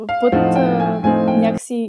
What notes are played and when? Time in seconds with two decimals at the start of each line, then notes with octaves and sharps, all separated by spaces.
0.09 F5
0.32 A2 F3 A3 C4 D#4 F#5
0.56 G5
0.80 G#5
1.03 A2 F3 A3 C4 D#4 G#5
1.28 G5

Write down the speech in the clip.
път някакси